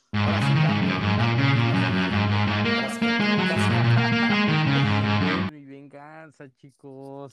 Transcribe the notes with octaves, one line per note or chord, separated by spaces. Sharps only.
G#2
G#2
C#3
D#3
G#2
F#2
G#2
A#2
C#3
A#2
F#2
F#2
G#2
G#2
G#2
A#3
A#3
G#3
F#3
G#2
A#2
A#2
A#3
A#3
G#3
D#3
C#3
G#2
G#2
F#2